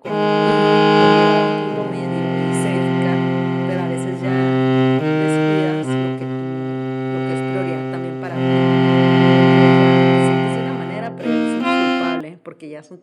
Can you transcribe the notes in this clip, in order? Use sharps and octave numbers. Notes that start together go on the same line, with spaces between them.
D#3 G#3
C3 F3
C3
D#3
C3
C3
C3 F3
A#3 D#4
C4 F4